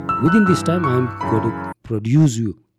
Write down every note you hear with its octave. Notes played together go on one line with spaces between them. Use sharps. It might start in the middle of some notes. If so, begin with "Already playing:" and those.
Already playing: F#2 C#3 E3
E6
F#6
G2 E3 E6
C#6
F#2 C#3 E3 B5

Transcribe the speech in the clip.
within this time I am go to produce you